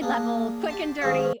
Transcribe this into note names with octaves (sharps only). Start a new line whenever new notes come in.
A#3 D4 G#4
G4 A5 C6
G#2 D#3 C#4 G#4 F5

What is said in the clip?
level, quick and dirty